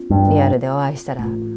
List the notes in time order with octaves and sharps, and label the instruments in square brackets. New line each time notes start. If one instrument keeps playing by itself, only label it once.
[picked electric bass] G2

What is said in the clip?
リアルでお会いしたら